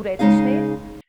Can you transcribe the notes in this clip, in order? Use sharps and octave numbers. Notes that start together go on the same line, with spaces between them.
C#3 G#3 D#4 G#4 F5